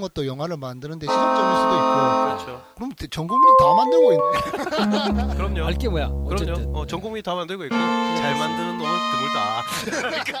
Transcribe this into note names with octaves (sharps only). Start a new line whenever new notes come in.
A3 C4 D#4 D#6
C6
C5
A5
B4
D5
C#6
G#3
C#2
A#3 A4 C5
D#5 C6